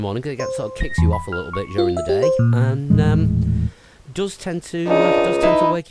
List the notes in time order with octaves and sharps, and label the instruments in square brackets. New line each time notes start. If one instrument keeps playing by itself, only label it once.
[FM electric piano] C5
A#6
E2
B5
F6
C#6
F4
E5
G4
C5
A#2
[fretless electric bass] D#1 A2 E3 G#3
[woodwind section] C#2 [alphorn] D4 [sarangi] D#4
[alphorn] D#4 [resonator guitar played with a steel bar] E4 B4